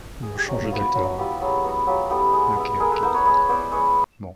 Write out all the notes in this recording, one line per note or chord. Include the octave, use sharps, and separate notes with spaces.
G#4
G4
F#3 F#4
F4
B3 E4
F#4
F#3 F#4
B3 E4 F4 G4
F#3 F#4 G#4
B3 E4 F#4
F#3 F4 G4
B3 E4 G4 A4
G#3
B3 E4
G#3 G#4 A#4
A4 B4
B3 E4 A#4 C5
B4 C#5
G#3 B4 C#5
B3 E4 C5 D5
G#3 B4 C#5